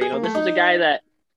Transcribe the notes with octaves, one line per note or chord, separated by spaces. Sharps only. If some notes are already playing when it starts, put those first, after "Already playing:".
G#4
A#3
A3
D#4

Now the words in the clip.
You know, this is a guy that